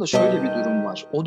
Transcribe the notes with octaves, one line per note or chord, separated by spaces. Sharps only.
B2 D#3 G3 G4 A4 D#5